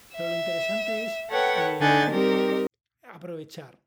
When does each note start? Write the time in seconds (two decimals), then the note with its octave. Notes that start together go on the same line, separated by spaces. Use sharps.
0.14 E5
1.29 A4 B4 C#5 F#5 G5
1.80 D3 D#4 F#5 G#5 G6 A6
2.10 G3 C4 D#4 G4 A#4